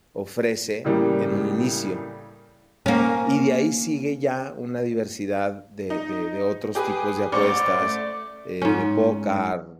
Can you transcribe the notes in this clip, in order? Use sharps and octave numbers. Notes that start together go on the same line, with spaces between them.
A2 C#3 E3 G3 A#3
A#3 C#4
D#4
G4 G#4 B4
A1 C5 D5 C#6
A3
G#2 C#4